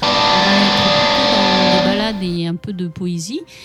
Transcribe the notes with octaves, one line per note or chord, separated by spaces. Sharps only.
B3 D4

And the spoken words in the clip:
On va être plutôt dans des balades et un peu de poésie.